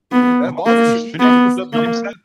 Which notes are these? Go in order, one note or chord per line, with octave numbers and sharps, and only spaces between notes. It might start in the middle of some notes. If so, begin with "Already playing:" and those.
B3
A#3
B3
A#3